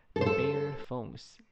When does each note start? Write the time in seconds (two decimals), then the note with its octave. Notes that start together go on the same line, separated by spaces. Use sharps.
0.16 A4
0.21 C5
0.26 A4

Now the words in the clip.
bare phones.